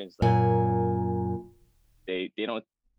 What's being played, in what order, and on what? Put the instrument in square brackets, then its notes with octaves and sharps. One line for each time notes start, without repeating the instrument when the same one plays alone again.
[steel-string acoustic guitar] F#2 A#2 G#5